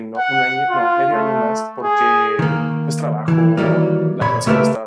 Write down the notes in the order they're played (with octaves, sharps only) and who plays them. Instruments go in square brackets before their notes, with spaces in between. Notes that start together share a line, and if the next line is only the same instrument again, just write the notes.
[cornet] F#5
F4
A3
G#4
[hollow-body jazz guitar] D#3 A#3
E3
D#3 E3 F#3 G3 A#3
A#2 C#5 B5
C#2 A3 G4 A#4 B4 A5